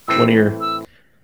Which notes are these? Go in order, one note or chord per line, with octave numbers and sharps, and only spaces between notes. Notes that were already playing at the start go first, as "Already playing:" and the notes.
A2 E3 A3 C4 E6
E6